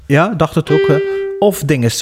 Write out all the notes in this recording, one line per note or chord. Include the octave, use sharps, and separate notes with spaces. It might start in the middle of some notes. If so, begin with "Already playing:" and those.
G4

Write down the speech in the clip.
ja, dacht het ook. hè. Of dinges.